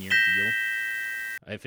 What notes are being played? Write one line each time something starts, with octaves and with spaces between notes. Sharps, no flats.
G6 A#6 B6 E7 G7